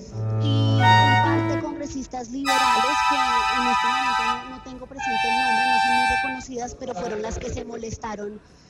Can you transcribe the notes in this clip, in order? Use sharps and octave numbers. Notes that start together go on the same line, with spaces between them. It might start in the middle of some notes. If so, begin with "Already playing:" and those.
A2
F#5 A#5
E4
G5 A5 B5 D#6 E6 D#7
G5 A5